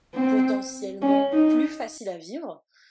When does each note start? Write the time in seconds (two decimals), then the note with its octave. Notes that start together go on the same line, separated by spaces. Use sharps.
0.14 C4
1.02 C#4
1.32 D#4